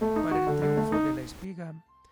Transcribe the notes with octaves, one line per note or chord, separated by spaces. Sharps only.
A3
D#4
F#4
D3
D3
A3
D#4